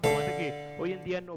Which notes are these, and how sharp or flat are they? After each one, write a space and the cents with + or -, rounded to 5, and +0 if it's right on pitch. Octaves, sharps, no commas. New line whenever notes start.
D3 -10 A4 -10 F5 -45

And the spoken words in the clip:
por más de que hoy en día no